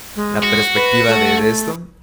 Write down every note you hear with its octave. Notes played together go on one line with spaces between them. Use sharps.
G#3
F#4
B4
A3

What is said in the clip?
la perspectiva de, de esto.